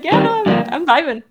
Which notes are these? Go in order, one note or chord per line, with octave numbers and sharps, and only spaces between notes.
D#3 G3 C4
G2 D3 F3 A#3